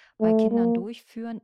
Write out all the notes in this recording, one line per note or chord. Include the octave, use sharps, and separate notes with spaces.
A3
A#3